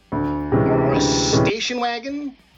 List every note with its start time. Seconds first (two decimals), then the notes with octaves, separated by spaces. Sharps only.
0.12 D2
0.52 C3 E3 G#3 C#4
0.92 D2
1.32 C3 E3 G#3 C#4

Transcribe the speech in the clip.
or a station wagon,